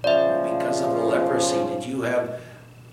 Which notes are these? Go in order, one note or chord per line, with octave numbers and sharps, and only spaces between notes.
C#3 F3 D5 E5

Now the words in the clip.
well, because of the leprosy, did you have